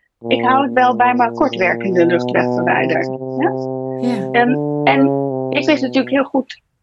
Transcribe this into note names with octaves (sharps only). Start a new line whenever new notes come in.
A#2
A#2
A#2
B2
B2
C3
C3
D3
C#3
C3
B2